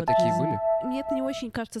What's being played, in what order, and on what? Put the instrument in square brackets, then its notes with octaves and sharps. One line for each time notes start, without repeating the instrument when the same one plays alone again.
[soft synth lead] E5 [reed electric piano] A5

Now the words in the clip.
вот такие жизнь. были? Мне это не очень кажется